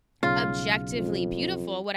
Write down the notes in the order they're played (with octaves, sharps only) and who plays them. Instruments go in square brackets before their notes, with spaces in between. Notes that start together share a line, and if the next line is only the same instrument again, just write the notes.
[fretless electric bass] B1 C#3 [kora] F4
[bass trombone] F2